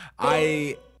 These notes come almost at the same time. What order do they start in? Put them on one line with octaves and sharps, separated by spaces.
B3 C#5 B4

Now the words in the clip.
I